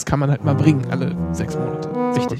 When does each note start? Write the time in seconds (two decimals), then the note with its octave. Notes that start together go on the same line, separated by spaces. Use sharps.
0.39 G#2 C3
0.82 B2 F3
1.14 E2
1.50 D#3 F#3
1.91 B3